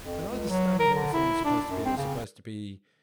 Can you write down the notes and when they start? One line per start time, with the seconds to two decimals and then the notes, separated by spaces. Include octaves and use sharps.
0.03 F2
0.28 C#2
0.49 F#3
0.79 A#4
0.95 D3
1.13 E4
1.45 D4
1.70 F#2
1.85 C4
1.97 C#3